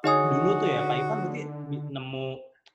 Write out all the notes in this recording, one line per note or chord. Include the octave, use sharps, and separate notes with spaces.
D3 D#4 F#4 G#4 C#5 D#5 G#5 D#6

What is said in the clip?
dulu tuh ya Pak Ivan berarti nemu